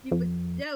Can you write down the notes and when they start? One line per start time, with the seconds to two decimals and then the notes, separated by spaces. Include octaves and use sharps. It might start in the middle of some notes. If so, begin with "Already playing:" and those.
0.11 F2